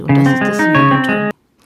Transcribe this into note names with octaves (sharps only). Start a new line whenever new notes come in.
C#3
C4
G#3
D#4
C#3 C#5
C4
G#3